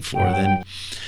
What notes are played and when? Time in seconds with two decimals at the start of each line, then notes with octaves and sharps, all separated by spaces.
0.15 F#2 G5
0.24 F#5
0.33 G5
0.44 G5